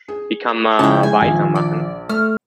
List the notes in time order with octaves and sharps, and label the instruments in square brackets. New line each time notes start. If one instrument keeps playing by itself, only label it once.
[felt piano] G#4
[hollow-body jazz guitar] C#3 C#4 E4 [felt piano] F3 G#3 [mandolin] G5 A5
[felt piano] G#3 [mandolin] G#5
[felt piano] A#1 [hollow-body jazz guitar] D#3 F3
[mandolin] D5
[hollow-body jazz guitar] A3 [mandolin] F6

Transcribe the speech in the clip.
wie kann man weitermachen